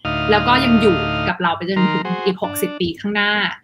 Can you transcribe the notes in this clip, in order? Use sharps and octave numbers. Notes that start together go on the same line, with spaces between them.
D2 A2 D#4 F5 D#6 F6
D#3 A#4 A#5 C6 F6
F#4 G#4 C5
D4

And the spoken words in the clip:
แล้วก็ยังอยู่กับเราไปจนถึงอีก 60 ปีข้างหน้า